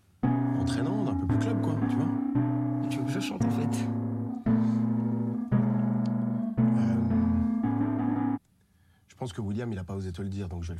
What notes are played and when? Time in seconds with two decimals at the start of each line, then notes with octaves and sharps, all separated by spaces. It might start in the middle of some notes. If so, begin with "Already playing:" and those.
0.23 B2 B3 C#4
1.29 A2 C4 D4
1.77 C4
1.82 B3 C#4
2.35 B2 C4 D4
3.40 A2 A#3 C4
4.46 A#2 A3 B3
5.52 B2 G#3 A#3
6.58 B2 A3 B3
7.10 A3 B3
7.63 A2 B3 C#4
7.81 C4 D4
7.98 B3 C#4
8.09 D4
8.16 B3 C#4